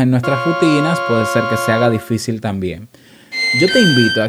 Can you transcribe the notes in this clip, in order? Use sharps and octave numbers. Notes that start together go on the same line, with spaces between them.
F4 C#5 F6
C7
G6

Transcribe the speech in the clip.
en nuestras rutinas, puede ser que se haga difícil también. Yo te invito a